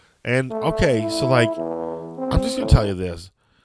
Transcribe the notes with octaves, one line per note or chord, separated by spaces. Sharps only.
A3
E4
E2
C4
A2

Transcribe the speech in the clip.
And okay, so like, I'm just gonna tell you this: